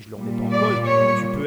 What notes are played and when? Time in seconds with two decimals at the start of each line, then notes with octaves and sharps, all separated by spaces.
0.15 A#2 G3
0.51 D5
0.86 C#5